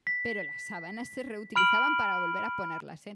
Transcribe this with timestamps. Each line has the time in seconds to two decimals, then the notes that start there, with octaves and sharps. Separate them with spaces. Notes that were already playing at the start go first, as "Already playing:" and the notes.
0.07 B6
1.56 B5 F6 D7 F#7